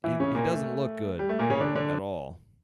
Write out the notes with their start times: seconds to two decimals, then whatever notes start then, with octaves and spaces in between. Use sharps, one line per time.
0.04 E3 E4
0.20 C#3 C#4
0.35 A#2 A#3
0.51 A3
1.19 G3
1.29 A3
1.39 A#2 A#3
1.50 C#3 C#4
1.60 D3 D4
1.75 D3 D4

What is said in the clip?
He, he Uh, doesn't look good at all.